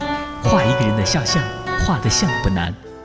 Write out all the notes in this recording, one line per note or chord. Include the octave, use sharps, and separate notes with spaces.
D4
F#3
B4
A#2
F#4
F#4
B2
A#5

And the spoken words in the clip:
画一个人的肖像，画的像不难，